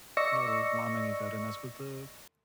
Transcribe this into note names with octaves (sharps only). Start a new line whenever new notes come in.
D5 D#5 C#6 E6 A#6 C#7